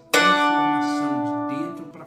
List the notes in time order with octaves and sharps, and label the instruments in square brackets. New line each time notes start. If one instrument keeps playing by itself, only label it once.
[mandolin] D4 F#5